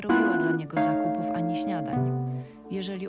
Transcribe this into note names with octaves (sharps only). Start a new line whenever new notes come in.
A#3 B3 C#4 E4 F4 F#6
A3 D#4 C#5 F5
C3 B3